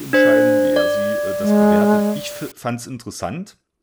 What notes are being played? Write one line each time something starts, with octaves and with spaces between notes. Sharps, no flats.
D4 C5
D5
G#3